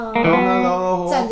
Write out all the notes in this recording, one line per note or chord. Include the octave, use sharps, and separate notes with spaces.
A#3
E3
B3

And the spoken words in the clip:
然后呢，然后